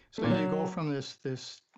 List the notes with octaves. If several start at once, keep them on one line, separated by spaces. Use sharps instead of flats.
A3
A#2
F#3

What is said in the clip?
So you go from this this